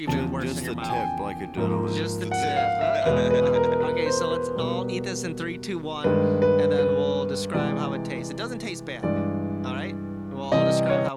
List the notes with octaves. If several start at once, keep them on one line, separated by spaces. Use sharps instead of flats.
E2 C#3 F3 A5
G5
G#5
G5
G#2 F3 A#3
F#5
F5
E5
E2 B2 G#3 B4
B4
A#4
B4
C5
B4
B2 G3 A#3
G2 D#3 G#3 B4
B4
B4
C3 E3 G#3 D5
G2 E3 G#3 D5
C3 E3 G3 D#5
C#5